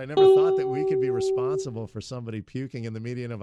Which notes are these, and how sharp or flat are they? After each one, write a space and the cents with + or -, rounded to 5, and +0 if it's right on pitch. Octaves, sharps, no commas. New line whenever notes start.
G4 -40